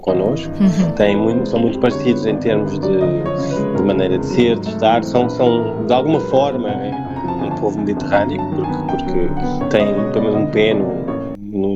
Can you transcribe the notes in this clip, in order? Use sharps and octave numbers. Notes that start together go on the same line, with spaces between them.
G#1 D#5
E3
G2
A3
E2 D5
E3
B4
C3
C5
G#3
F2 C5
G3
D3 C#5
B3
G#1 D5
D3 B4
F#2
F#3 D5
D2 D#5
F3
C#5
C#3
B4
G#3
F1 A#4
C#3
E2
F#3
G#2
A3
E3
C4
A#1 B4
E3
A#4
A2
G#3
A#1 A#4
F#3 B4
A2 C5
B3
F1 F#5
C#3
G#5
F2
A#5
F3 A5
G1 G#5
A5
C3
F2
G1
G2 A#5
F#3
A5
D#3
G#5
B3
F#2 G5
F#3
D3
F#5
B3
C#2 C#5
G#3 D#5
B2 C#5
B3 D5
D2 D#5
F3
C3 D5
A#3
A1 C#5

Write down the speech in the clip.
connosco. Uhum. Têm muito, são muito parecidos em termos de, de maneira de ser, de estar, são, são de alguma forma eh, um povo mediterrâneo, porque, porque têm pelo menos um pé no, no,